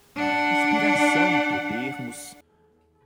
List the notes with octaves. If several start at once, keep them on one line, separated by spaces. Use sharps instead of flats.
D4 F#5